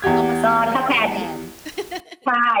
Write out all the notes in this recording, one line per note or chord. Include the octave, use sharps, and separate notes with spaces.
E2 F#4 G4 G#6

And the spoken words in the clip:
ก็มาก็ถ้าแพนแทนใช่